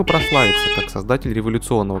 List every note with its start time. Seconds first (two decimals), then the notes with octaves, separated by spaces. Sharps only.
0.08 A4
0.20 A4
0.33 G#4